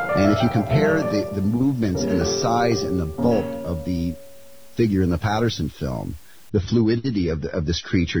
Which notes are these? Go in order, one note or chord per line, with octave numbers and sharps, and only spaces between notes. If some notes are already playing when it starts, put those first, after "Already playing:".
Already playing: F5
D5
E5
G5
F5
G2 F3 A3 E5
D5
D5
C#3 G3 A#3 A#4
A4
G4
F4
G4
G4
G4
C#3 A#3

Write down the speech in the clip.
And if you compare the, the movements and the size and the bulk of the figure in the Patterson film, the fluidity of, the, of this creature.